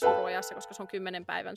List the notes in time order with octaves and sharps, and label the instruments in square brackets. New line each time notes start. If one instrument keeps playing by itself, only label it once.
[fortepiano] A4 B4 F5 G5 A5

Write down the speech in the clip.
suruajassa, koska se on kymmenen päivän